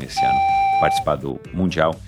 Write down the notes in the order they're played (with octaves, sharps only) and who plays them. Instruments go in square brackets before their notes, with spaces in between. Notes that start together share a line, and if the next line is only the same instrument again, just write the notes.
[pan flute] G5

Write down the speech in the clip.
esse ano, participar do Mundial